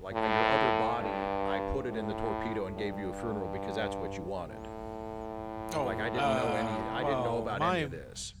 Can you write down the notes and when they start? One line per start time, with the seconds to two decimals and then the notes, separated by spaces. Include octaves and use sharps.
0.13 A2
1.00 G2
1.87 A2
2.74 G2
4.48 A2